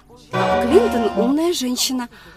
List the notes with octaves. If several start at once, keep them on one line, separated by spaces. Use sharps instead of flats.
G#2 B2 F#3 B4
D#2
A#3 C4 F4
G3